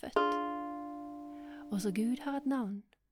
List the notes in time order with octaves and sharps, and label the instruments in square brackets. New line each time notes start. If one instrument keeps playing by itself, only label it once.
[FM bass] D4 [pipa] F4 [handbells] G#4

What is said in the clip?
født. Også Gud har et navn